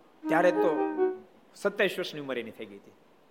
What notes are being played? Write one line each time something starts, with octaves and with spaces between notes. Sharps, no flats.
D#4
G#4
G4
F#4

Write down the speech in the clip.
ત્યારે તો સત્યાવીસ વર્ષની ઉંમર એની થઈ ગઈ હતી.